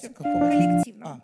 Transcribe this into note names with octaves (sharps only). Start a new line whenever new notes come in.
D4 F5
D4
F3